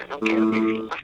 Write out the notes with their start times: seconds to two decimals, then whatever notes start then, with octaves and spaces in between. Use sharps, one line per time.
0.21 A2
0.36 A2
0.52 A2